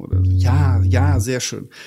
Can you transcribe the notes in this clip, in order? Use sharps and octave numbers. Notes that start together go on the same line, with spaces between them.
F#2
G2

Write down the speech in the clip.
Oder ja, ja, sehr schön.